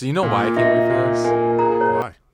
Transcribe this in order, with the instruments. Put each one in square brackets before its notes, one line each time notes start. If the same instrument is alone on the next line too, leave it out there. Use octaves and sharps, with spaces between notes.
[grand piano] A#2
[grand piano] D#4 [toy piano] E5
[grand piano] A#2
[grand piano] A#3 [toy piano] G#5
[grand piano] G#4 [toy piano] A#5
[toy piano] C#5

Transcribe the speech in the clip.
You know why I can't wait for this? Why?